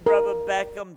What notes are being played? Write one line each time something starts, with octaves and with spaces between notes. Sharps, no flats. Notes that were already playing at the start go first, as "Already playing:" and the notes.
A#4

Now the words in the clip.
Brother Beckham